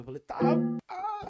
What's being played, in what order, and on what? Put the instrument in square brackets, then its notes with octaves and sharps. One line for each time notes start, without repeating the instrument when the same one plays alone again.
[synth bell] D#3 A#3 F4 B4